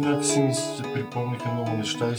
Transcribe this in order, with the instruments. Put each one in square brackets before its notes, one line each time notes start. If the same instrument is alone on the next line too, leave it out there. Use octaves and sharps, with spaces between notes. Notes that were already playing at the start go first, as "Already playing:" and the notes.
[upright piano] D3 [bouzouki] G#4
[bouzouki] E4
G#4
B3
B3
E4
[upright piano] D#3 [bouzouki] B3
[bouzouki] B3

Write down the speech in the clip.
някакси ми се припомниха много неща и